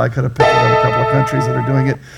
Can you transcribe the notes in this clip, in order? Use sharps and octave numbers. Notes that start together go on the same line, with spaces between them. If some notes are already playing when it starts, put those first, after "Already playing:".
A4 D#5 E5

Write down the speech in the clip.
I could have picked another couple of countries that are doing it,